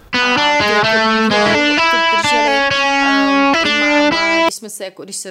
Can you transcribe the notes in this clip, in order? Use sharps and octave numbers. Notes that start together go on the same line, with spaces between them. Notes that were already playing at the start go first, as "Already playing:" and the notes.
B3
D4
G#3
A3
G#3
E4
D4
E4
D4
C#4
C#4
E4
D4
E4